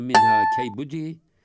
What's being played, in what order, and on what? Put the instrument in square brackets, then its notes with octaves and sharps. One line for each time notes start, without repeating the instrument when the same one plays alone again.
[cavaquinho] A5